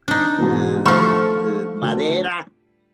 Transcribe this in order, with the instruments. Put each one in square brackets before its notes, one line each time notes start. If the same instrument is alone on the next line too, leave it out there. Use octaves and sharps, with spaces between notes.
[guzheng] D4 D#4
[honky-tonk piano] G#2 B2 E3
[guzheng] F3 A3 [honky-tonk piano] F#5 C#6 F6
[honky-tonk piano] D2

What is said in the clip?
eh, eh, madera,